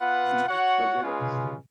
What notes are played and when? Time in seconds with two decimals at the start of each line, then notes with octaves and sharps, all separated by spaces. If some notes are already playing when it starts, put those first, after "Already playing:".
Already playing: B3 F4 B4 F#5
0.47 F#4 C#5 F#5
1.02 G#3 C#4 F4 G#4 B4